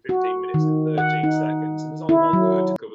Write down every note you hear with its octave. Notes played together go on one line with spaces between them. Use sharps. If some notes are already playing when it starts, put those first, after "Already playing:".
F#4
D#3
F#5
D#4
E4
F#3